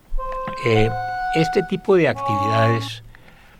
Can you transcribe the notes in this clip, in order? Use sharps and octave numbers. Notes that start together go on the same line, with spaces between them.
C5
F#5
C#4